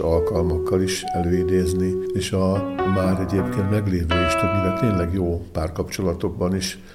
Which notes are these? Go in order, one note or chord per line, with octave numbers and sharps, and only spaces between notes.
A4
F#4
F#5
F#4
C#4
F#4
A1
B2
E4 C#5 B5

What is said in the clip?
alkalmakkal is előidézni, és a már egyébként meglévő és többnyire tényleg jó párkapcsolatokban is